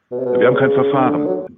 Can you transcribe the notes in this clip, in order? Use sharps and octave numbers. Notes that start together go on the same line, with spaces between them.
B2
C3
B2
C#3
D3
F#3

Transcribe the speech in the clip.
Wir haben kein Verfahren.